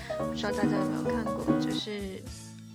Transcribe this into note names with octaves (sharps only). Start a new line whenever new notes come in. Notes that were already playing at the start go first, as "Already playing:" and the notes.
D#5
D#2 C#5
B4
D#3 B3
C#5
D#2 B4
C#5
D#3 B3 C#5